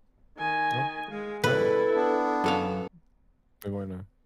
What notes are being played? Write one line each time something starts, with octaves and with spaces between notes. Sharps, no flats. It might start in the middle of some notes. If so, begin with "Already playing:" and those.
D#3 G#5
G#3 F5
B2 G3 E4 A4 B4
B3 D4
F#2 A4 F5